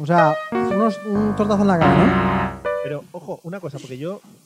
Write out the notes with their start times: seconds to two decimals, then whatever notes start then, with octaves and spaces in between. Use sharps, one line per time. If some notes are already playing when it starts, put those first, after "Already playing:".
0.18 D#5
0.52 A#3 F#4
0.71 D5
1.15 G1
1.81 C2 F#2 F#3 F4
2.65 B4 D5